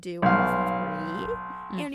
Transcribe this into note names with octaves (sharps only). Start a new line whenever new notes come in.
B1 F5